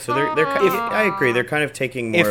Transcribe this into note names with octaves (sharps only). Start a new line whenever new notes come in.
D4
D#4
D4
C#4
C4
A#3
G3
F#3